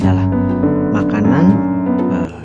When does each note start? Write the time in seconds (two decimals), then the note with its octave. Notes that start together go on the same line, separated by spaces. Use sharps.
0.01 F#2
0.32 B3
0.63 D3
0.94 D3
1.25 F#2
1.55 F#2
1.86 B3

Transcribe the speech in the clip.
adalah makanan, eh,